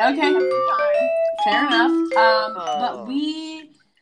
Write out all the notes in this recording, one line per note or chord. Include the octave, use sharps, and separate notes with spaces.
F#4
C5
D6
D5
E5
G#5
D4
E4
C5
E6
F#5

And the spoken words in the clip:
okay. Had some time. Fair enough. Um, Oh. but we